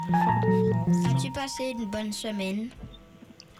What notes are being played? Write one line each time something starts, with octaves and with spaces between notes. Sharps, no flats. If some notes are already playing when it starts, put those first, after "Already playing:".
Already playing: A#5
F3 G#5
A5
A#2 A#5
F#3
A#2
F3
C3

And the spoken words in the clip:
De Fort-de-France. As-tu passé une bonne semaine?